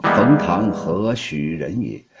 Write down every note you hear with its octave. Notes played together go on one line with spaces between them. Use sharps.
E3 G3 G#3 A#3 B3